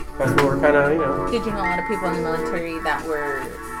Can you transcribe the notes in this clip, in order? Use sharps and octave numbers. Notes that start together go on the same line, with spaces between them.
F#2 D3 C#4 F4
D6
A5 A#6 C7
E2 A#4